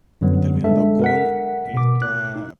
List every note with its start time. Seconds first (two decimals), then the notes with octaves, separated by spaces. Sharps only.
0.21 F#2 D3 F#3 G3 B3
0.64 G#3 D4 A4 E5
1.02 A#4 F#5 B6
1.74 B2 D6
2.02 F#6
2.36 D#4